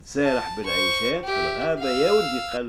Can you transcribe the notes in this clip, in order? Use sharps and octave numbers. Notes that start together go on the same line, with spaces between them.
A5
C5 C#6
G4 E5
F5 E6